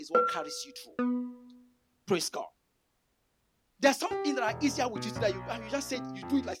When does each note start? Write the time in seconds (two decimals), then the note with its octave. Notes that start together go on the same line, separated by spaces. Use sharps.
0.15 B4
0.99 B3
4.11 G4
4.48 E1
4.96 B2
5.16 B1
5.94 C3
6.22 F2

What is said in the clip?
is what carries you through. Praise God. There's something that are easier with you that you, you just say you do it like